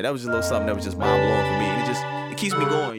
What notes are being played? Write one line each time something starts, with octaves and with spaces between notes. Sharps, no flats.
F2 A#3 D#5 F6
C#3 D4 G4 B4 G#5 A5 B5
C#3 G3 A4 F#5 B5 E6